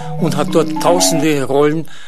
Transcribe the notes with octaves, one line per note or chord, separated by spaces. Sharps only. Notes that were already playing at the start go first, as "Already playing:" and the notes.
Already playing: D#3 F#5 A5
F#3
D#4
C#4 A5
G#5
F#5
E5 G#5
C#4